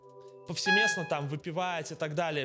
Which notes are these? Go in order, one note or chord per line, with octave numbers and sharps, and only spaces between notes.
G#5